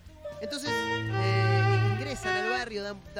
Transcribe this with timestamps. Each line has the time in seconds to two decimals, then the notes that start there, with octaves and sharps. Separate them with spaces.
0.25 D5
0.66 A2 A#4
1.10 G4
2.24 F#4